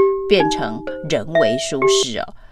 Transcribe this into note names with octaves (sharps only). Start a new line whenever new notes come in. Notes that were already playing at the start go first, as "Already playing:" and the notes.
Already playing: G4
D#4
C5
E5
G4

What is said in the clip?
变成人为疏失哦。